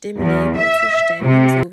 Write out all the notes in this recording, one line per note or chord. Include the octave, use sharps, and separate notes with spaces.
E2
E5
C3